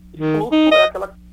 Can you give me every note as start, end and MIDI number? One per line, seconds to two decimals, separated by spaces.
0.18 0.39 51
0.52 0.68 63
0.72 0.85 75